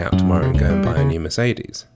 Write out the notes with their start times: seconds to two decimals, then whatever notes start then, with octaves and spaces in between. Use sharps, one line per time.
0.12 F#2
0.42 C3
0.54 C#2
0.70 G3
0.85 A#2
0.97 C#3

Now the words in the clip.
out tomorrow and go and buy a new Mercedes.